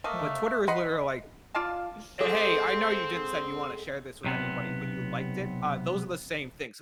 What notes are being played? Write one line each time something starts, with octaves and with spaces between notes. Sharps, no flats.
A3 A#3 D#5
D#5 F#5 B5 C6
F4 D5 F5 A5
G#3 C4 A4 C5 D#5 F#5
B1 C3 B3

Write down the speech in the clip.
But Mhm. Twitter is literally like, hey, I know you didn't said you want to share this with anybody, but you liked it. Uh, those are the same things.